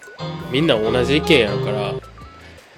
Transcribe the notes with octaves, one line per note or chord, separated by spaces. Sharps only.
F2 D#3 C5
C#5
D#2 C#3 F3
G#4
A#4
C2 C3 D#3 C5